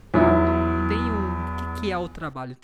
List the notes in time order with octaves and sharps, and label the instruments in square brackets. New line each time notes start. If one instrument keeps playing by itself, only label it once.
[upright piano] E2 F#3 E4